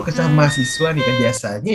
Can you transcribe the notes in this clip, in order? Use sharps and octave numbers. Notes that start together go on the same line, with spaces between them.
B3
A#6
C5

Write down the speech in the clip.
kesah mahasiswa nih kan biasanya